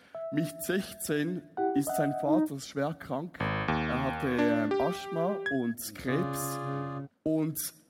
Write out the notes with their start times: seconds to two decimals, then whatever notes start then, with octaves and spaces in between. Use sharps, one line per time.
0.15 E5
1.57 E4 G4 F#5
1.87 D#5 E5 F#5
2.27 D#4
3.40 G#1
3.68 D#2
4.39 D4
4.71 G4
5.46 G#6
6.06 C#3 F4 G#4 D5
6.62 C#3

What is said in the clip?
Mit 16 ist sein Vater schwer krank. Er hatte ähm, Asthma und Krebs. Und